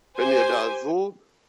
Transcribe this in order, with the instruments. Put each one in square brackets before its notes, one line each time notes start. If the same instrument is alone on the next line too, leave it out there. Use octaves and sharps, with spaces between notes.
[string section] G4 C5 G#5